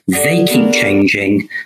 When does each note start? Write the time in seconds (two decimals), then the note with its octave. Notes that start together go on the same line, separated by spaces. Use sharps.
0.13 G4 A4 D5 F#5 D#6
0.50 B3 D4 F#4 G#4 A#4 F5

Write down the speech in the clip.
They keep changing.